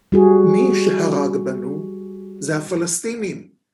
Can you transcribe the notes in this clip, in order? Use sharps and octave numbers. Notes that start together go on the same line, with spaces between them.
G3 F#4 G#4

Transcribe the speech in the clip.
מי שהרג בנו זה הפלסטינים,